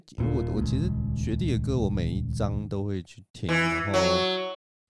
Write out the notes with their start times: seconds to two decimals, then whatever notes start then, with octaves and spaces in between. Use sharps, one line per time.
0.18 D#1 A#2
0.57 D#1 C#2
3.49 E3
3.94 F#3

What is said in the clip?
诶，我我其实学弟的歌，我每一张都会去听。然后，